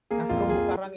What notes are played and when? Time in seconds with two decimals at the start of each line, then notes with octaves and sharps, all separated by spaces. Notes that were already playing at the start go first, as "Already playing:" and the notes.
0.11 A#3 G#4
0.29 F2 F4
0.49 F2 G#4